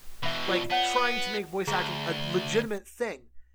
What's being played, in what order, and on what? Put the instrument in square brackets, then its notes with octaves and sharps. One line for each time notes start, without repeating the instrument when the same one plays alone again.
[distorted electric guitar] B2 E3 [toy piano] E5 B5
[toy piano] F4 D5
[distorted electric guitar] B3 [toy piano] C#5 F#5 A5
[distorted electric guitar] D2 [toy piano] G#4 A#5